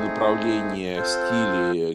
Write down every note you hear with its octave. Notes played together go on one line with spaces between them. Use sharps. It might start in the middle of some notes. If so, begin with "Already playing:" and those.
Already playing: A3 C4 D#4 G#4
C4 F4 A4 C5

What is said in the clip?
направления, стили